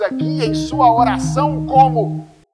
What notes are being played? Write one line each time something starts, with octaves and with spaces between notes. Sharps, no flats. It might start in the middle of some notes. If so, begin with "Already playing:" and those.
C4
D#3 D#4
C2 D#4
C3 D#4
C2 C4
D#3
D#4
C2
D#3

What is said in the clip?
aqui em sua oração como